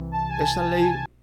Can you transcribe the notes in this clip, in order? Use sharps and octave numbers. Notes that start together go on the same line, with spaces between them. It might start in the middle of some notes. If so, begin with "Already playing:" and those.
Already playing: C2 C3 E3
A5
G#5
A5
A5
G#5